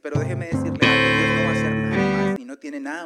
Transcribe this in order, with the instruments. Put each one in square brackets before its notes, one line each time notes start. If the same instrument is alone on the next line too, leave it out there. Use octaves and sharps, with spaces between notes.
[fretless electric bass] G#2 C3
D2 G2 C4
[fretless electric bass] D2 C4 [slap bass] A2 [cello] C5
[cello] G3 B3